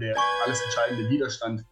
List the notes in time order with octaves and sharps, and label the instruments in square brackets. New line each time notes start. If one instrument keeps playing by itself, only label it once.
[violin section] B4 G6 G#6 [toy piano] D5 G#5 C#6